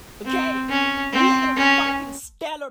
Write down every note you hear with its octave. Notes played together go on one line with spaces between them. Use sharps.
C4
C#4
C4
C#4